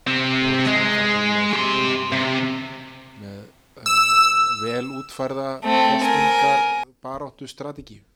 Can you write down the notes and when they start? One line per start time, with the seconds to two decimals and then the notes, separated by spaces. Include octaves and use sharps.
0.07 C3 C4
0.67 G#3
1.53 G4 C6
2.12 C3
3.86 E6
5.64 A3 C4
6.04 A#4 G#5